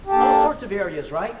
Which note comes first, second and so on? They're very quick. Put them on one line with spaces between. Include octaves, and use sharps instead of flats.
G4 A4 A#3 D4